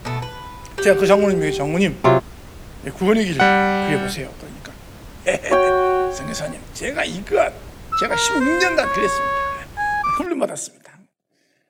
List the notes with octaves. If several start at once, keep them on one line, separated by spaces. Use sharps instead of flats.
B2 A3
B4
G4 F#5
C3 F#3 F4
G3 F#5
F#4 C#5 G5
E6
A#4
C5
C#5
G#5
D6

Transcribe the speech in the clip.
제가 그 장모님에게 장모님 예, 구원의 길을 그려보세요. 그러니까 성교사님 제가 이거 제가 16년간 그렸습니다. 훈련 받았습니다.